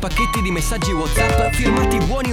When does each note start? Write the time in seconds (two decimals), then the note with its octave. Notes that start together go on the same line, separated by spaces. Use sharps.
0.17 C#6 C#7
0.83 B4
1.16 C#2 G#2 A4 C#5 F5 A6 C7 E7
1.65 E2 G#3 A3 C4 C#4 G4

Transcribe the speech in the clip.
pacchetti di messaggi WhatsApp firmati buoni